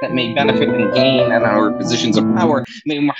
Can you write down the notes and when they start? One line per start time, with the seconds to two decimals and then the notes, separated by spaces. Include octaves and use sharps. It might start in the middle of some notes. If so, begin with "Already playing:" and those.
Already playing: C5
0.09 E3
0.24 E3
0.39 A2
0.44 A4
0.53 B2 B4
0.67 B2 B4
0.82 B2 C5
0.92 D5
0.97 B2 E5
1.12 B2
1.19 D5
1.27 B2
1.41 B2 D5
1.56 B2
1.70 B2
1.85 E3
2.00 E3
2.14 A2
2.30 B2
2.43 B2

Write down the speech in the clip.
that may benefit and gain and are positions of power may